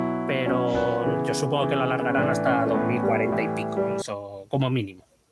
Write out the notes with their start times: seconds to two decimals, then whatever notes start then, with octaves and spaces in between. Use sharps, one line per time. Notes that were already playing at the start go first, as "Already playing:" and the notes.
Already playing: B2 F#3 E4
0.46 B2 F#3 C#4
0.75 B3
1.03 C#3 E3
1.61 C#3 E3
2.01 B3
2.10 C#4
2.17 A2 E3 D4
2.46 C#4
2.66 A3
2.74 A2 E3 B3
3.03 G3
3.32 A2 E3
3.77 G3